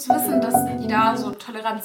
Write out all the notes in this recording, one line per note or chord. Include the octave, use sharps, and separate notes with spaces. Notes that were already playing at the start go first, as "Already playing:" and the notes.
B2 F#5
G3
E5
B3
F#1 F#5
B2
A3
C3
B3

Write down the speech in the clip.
zu wissen, dass die da so tolerant